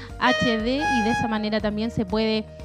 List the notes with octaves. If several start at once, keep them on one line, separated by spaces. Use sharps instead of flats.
D#5
G#5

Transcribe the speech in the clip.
HD y de esa manera también se puede